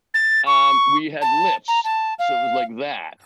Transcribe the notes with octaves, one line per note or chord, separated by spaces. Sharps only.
A6
C#6
A5
A#5
A5
F5